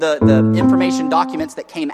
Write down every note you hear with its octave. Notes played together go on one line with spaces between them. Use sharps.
A2
C4